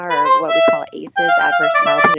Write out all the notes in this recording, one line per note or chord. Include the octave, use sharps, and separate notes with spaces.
B4
C5
E5
G5
F5
G5
F5
E5
D5
E5
D5